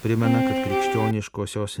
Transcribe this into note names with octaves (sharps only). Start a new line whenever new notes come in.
C4
G4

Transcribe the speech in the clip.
primena, kad krikščioniškosios